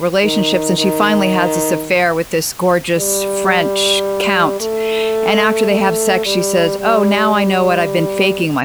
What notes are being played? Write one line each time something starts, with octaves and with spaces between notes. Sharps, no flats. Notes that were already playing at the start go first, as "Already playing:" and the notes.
D#3
D#3
G3
A3
A3
G3
G3
G3